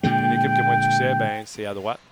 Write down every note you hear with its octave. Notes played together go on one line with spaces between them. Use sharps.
A#2 D3 G#3 G5